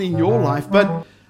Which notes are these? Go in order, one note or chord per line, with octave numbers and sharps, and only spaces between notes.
A2
B2
G3
E3